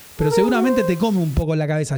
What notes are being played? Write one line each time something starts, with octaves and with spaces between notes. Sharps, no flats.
A4
A#4
G#4
F#4
C5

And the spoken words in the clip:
pero seguramente te come un poco la cabeza.